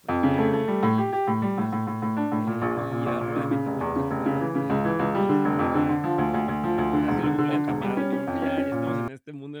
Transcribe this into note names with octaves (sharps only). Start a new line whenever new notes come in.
F2
C#3
A3
A3
G3
A2
G4
G4
A2
G3
A2
A2
A2
A2
D4
A2
A#2
A#1
A#1
A#2
A#1
A#2
C#3
C#3
F1
E2
C#3
F1
C#3
E3
C#3
C#2
E3
C#2
G3
D3
F1
F2
D3
D3
F3
D2
D2
D2
F3
D2
D3
E1
D3
D3
D3
E1
G3
C#4
C#4
F2
C#4
C#4
A#2
A#2